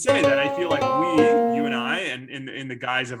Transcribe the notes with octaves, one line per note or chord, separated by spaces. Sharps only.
C#4
C#4
C#4
C4
A#3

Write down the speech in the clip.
say that i feel like we you and i and in, in the guise of